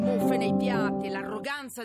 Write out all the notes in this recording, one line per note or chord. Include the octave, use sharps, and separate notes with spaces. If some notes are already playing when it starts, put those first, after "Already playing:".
Already playing: G2 D5
G3 C4
G2
G3 C4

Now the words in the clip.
muffe nei piatti, e l'arroganza